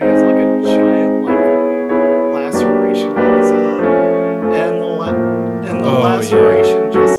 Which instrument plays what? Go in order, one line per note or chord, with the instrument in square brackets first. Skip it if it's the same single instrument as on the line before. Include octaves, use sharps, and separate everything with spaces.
[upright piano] G#3 C4 D#4
G#3 C4 D#4
B3 E4 G#4 C#5
B3 E4 G#4 C#5
F#3 A#3 D4 G4 B4
F#3 A#3 D4 G4 B4
F3 A3 C#4
F3 A3 C#4
A2 F3 A#3
A2 F3 A#3
F#3 A3 C#4 F#4 A4
F#3 A3 C#4 F#4 A4